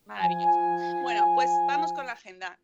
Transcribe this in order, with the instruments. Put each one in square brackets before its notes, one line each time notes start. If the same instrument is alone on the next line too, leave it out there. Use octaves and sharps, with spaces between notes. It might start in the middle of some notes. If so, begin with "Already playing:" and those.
[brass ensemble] F3 G#5